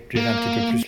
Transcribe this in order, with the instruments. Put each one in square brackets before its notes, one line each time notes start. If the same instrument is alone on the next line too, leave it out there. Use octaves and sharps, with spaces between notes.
[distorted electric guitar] A#3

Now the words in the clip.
dirai un petit peu plus